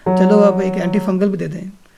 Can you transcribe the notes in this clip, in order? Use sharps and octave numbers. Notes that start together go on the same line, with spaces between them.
F#3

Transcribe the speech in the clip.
चलो अब एक एंटी फंगल भी दे दें।